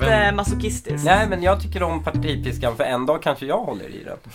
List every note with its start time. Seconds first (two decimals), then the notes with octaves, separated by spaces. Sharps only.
0.01 C2 C#3
0.46 C#2 G#2 F#3 B3
0.89 D3
1.11 F#1 F2 B3
1.45 D#2
2.14 D#1 B2 D4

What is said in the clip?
lite masochistiskt. Nej, men jag tycker om partipiskan för en dag kanske jag håller i den.